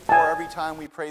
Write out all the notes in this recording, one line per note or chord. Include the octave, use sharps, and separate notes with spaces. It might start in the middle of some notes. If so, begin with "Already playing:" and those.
G#5 A5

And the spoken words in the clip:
for every time we pray